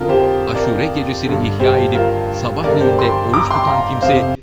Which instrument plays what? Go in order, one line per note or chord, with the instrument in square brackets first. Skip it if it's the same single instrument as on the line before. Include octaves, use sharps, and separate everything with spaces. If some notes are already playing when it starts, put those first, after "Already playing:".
Already playing: [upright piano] F2 D3 F4 A#4
G4 C5
A#4 D5
G2 D3
G4 C5
F4 A#4
G2 D3 A#4 D5
G4 C5
G5 C6
A#5 D6
G5 C6
F5 A#5
F2 C3 C5 F5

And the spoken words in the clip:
Aşure gecesini ihya edip sabahleyinde oruç tutan kimse